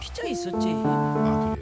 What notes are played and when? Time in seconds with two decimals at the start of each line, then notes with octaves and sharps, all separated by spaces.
0.23 F4
0.53 A3
0.84 D3
1.15 A3